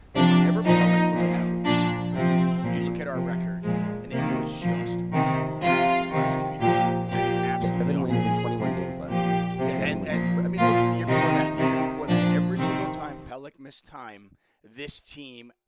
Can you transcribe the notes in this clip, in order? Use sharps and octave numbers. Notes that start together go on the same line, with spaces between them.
C3 F3 D4
A#2 F3 D#4
A#2 F3
A#2 F3 D4
C3 F3 C4
A#2 F3
C3 F3
A#2 F3 G#3
C3 D#3 A#3
A#2 F3
C3 D#3
C3 F3 F4
C3 D#3
A#2 F3 G4
A#2 F3 G4
A#2 F3
A#2 F3 G#4
C3 F3
A#2 F3 G4
C3 F3
A#2 F3
A#2 F3 F4
C3 D#3 D#4
C3 D#3
A#2 F3 D4
C3 D#3 C4